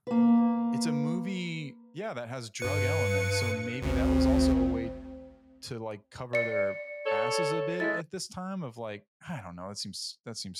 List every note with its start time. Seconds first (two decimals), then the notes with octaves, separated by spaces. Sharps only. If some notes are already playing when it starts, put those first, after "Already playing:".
0.07 A#3 B4
2.60 G2 B4 C#7
3.82 G#1 D2 C4
6.33 D5 C#7
7.06 A4 C#5
7.80 G#3 E4 A6